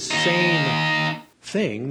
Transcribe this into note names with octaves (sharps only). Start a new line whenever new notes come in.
D#2 D#4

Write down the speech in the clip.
same thing.